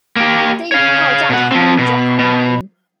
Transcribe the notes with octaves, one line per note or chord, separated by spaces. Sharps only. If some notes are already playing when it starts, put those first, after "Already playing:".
A#3 G4
C#5 F5
B2 F#5
F3 C4
B2
B2